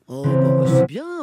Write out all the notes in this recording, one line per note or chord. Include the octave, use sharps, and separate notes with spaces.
C#3 E3 C4
C3 F#3 C#4 E4